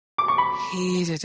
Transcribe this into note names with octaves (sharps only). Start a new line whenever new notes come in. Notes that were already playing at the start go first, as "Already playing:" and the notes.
D6
C#6
B5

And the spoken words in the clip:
hated